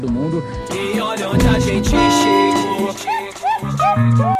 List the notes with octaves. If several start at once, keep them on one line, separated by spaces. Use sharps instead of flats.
B4
C2 F2 B2 B4
D4 F4 G#4 F5 B5
C#2
D#5
A#2
A3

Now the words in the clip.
do Mundo. E olha onde a gente chegou.